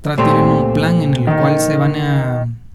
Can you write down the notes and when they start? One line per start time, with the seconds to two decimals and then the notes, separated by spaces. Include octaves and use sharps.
0.18 A#2 A3 C4 G4 C5
1.27 D#3